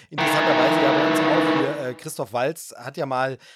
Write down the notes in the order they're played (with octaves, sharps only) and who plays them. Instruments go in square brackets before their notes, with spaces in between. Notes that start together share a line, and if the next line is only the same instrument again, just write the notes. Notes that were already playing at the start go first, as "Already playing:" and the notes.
[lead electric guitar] D#3 E3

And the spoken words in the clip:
Interessanterweise ja bei uns auch hier, äh, Christoph Walz hat ja mal